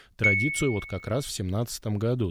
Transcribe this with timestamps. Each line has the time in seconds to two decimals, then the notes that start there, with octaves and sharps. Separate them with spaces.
0.24 C#7